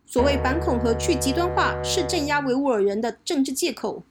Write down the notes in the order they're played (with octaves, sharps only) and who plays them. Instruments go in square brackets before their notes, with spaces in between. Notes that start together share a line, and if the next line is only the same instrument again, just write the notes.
[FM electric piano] D#2 [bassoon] B2 [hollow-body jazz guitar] D3 A3 A#3